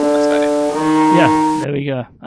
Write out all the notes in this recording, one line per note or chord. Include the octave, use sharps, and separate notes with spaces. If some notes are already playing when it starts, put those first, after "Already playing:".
Already playing: D3
D#3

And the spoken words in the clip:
that's about it. Yeah, there we go.